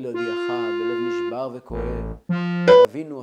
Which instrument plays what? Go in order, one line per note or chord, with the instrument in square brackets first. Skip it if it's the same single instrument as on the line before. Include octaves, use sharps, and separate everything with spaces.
[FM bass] F4
A1
F3
[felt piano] B4